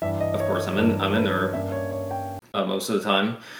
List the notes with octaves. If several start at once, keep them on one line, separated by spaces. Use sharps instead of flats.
G2 E3 G3 E5
D#5
C#5
G2 E3 G3 A#4
A#4
B4
C#5
G2 G3 A#3 C#4 E5
C#5
C#5
G5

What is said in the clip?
of course, I'm in I'm in there uh, most of the time.